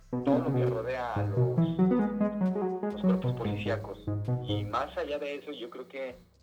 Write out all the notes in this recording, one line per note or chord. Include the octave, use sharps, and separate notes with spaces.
B2
C#3
B2
C#3
B2
G#2
B2
E3
F#3
B3
G#3
G#3
F#3
G#3
F#3
G#3
F#3
B2
G#2
G#2
G#2
B2
G#2